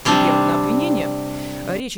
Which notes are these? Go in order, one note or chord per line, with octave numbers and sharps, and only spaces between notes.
C3 G3 C4 D4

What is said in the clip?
предъявлено обвинение. А, Речь